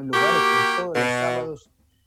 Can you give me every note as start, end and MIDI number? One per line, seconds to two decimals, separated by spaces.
0.14 0.81 58
0.14 0.81 66
0.14 0.81 67
0.95 1.40 47